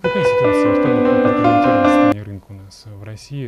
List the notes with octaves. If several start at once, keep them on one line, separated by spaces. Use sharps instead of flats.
B4
B4
D4
C4
B3
C4
D4
F4
C4
D4